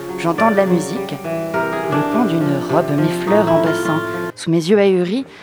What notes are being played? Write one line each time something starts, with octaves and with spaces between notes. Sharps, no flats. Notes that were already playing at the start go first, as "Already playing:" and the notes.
Already playing: C#3 F3
F#3
C#3 D5
F#3
G3
E3
C3 A#4
G#4
C3
D4
C3
F3
C3
F3
A2 D#4
E4
F3
F4
A2 F4
F3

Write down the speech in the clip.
j'entends de la musique, le pan d'une robe m'effleure en passant. Sous mes yeux ahuris,